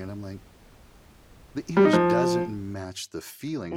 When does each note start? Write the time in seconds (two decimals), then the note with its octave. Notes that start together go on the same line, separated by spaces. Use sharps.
1.77 G3
1.85 D#4
1.93 F3